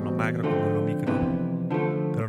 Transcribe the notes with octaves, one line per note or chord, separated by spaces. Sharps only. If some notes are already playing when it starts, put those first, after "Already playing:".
Already playing: E2 B2 G3 C4
F2 D3 A3 C4 F4
F2 C3 E3 B3
D3 F3 A3